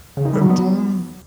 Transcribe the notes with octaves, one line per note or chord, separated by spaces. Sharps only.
C#3
D#3
G3
F#3
B3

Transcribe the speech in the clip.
En toen